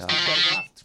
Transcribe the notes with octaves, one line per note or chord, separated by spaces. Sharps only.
D#3
F3
D#3
F3
D#3